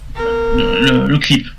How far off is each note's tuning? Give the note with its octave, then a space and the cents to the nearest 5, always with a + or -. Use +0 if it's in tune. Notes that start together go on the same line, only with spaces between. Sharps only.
B3 +0 A#4 -20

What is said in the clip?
le clip.